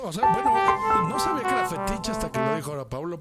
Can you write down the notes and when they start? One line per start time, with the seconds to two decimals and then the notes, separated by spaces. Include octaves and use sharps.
0.23 G4 A5
0.45 A5
0.53 G4
0.68 C6
0.83 A4
0.90 E6
1.13 G4
1.44 F#4
1.74 G3
2.04 A3
2.34 A3